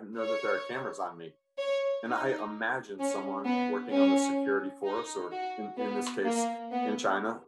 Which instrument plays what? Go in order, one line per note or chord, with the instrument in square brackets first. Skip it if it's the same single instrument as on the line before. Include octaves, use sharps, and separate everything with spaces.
[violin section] C#5
C#5
D#4
C#4
B3
C#4
D#4
F#4
B3
A#3
B3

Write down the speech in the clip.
know that there are cameras on me. And I imagine someone working on the security force, or in, in this case, in China,